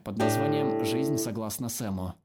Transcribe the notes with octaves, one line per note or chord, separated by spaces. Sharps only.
A2 A3 D4 G4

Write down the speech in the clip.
под названием «Жизнь согласно Сэму».